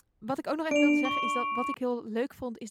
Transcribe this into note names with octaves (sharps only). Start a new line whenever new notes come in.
D4 D7 F7
C#6